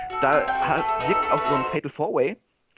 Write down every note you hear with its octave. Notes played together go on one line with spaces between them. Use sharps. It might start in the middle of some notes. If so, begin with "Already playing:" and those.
Already playing: F#5
F#4 A4
C4 G5
G5
F#4 A4
B4
A3 A4
A4
D#4 F#4 A4 B4
A4
A3 A4
B4
D#4 F#4 A4
C5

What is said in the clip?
da wirkt auch so ein Fatal Four-Way